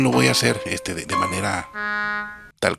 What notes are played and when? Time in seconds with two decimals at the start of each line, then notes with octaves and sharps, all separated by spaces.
0.12 A3 C4 E4
0.50 C5
1.12 C#5 C6 C#6
1.75 G#3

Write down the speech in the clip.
lo voy a hacer este, de, de manera tal